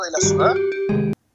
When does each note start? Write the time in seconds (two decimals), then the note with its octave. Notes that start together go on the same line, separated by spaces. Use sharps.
0.17 F#4
0.22 G2 D#3 G3 G4
0.40 F#4
0.56 G4
0.72 G4
0.89 C3 D#3 G#3 G#4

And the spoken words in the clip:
de la ciudad,